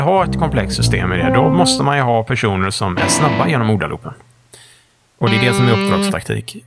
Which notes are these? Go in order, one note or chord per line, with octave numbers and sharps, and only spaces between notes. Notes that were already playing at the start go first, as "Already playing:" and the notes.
C2
A#1
C4
F2 A#2 E3 C#4 D4 B5
G3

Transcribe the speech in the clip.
ha ett komplext system i det, då måste man ju ha personer som är snabba genom ordaloopen. Och det är det som är uppdragstaktik.